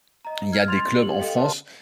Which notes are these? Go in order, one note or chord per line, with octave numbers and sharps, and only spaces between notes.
D#5 A#5
F6 G#6
C6 A6 F7
G4 F#7
A4 D#5 F5 G5
A#4 B4 C#5 A5 C6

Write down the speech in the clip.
il y a des clubs en France,